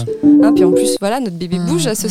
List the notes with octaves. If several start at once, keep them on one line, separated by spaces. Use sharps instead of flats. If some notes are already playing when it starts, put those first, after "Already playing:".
A4
D4
C5
F#4
B4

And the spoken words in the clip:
ouais. Hein, puis en plus, voilà, notre bébé Mmh, bouge à ce mmh.